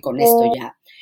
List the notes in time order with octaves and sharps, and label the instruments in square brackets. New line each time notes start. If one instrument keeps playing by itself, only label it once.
[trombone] A#3